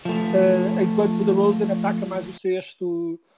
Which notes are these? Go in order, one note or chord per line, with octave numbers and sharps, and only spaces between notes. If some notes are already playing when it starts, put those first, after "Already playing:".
F3 A3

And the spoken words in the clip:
uh, enquanto que o DeRozan ataca mais o sexto,